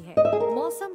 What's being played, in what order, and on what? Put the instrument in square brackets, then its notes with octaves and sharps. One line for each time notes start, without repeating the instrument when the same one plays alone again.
[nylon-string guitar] D#5
E5
G#4
A#4